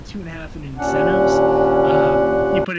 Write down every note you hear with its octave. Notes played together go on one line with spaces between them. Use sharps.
D#2 A#2 C#4 D4 F#5